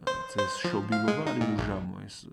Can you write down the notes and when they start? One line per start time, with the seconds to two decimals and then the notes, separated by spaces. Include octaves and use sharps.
0.07 C5
0.39 C5
0.64 F3
0.92 F5
1.08 G#3
1.27 D#4
1.41 A#2
1.58 A#1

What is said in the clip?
ძეს შობილობა არის უჟამო ეს